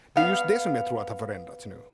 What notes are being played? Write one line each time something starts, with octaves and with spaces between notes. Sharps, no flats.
B3 F5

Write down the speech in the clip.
Det är just det som jag tror att har förändrats nu.